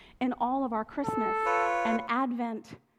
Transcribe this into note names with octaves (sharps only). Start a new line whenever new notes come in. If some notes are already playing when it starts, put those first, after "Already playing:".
A4
F4 B4 C#5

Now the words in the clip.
in all of our Christmas and Advent